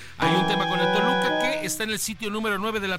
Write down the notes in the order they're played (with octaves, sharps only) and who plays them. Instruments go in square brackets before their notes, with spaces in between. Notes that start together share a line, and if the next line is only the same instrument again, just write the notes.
[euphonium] F#2 [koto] E3 [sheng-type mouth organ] G5 G#5
[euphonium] F#3 [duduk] B4
[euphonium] D#4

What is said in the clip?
hay un tema con el Toluca que está en el sitio número 9 de la